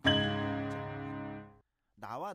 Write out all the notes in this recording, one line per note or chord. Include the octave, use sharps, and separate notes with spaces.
C#2 G#2 D#5 G#6 F#7